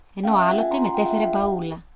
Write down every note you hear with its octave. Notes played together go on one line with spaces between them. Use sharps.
C#4 F5 G5
E5 F#5
F4 G#4
F#5 G#5
C#4 A#5 C6
A#5 C6
F4 G#4 F5 G5
E5 F#5
D4 F5 G5
G4